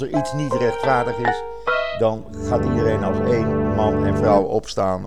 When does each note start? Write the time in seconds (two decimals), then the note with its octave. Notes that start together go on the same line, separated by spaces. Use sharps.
0.14 C5 E5 G#5
0.51 A#4 C5 G5 C6
0.83 A3
1.25 G#4 F#5 A6 A#6
1.67 B4 D#5 E5 C#6 E6 F6
2.23 D2 G2 A3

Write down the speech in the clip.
er iets niet rechtvaardig is, dan gaat iedereen als één man en vrouw opstaan